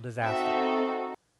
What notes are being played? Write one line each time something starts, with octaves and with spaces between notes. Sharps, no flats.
C4 D#4 F#4 A4 E5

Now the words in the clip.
disaster.